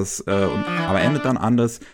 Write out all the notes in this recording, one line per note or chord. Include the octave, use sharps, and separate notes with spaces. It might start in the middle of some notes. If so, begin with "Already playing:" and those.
D4
F3
E3
E3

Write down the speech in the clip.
es, äh, und, aber endet dann anders.